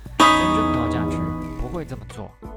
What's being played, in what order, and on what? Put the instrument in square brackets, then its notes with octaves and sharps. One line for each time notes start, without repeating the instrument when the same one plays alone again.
[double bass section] E2 [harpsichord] C#4 [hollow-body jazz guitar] D#4 [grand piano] B5 D#6 B6